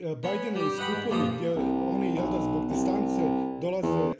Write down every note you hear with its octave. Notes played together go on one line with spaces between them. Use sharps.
B3 C#4 C#5
G3 G4
B4 D#5 F#5 G5 B5
G#2
G2 A#2 F3 F4 A4 D#6
C2
B1
C2
E2